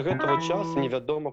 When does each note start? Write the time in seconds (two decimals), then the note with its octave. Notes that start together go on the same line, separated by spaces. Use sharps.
0.10 C3
0.19 D#4
0.28 E4
0.37 E3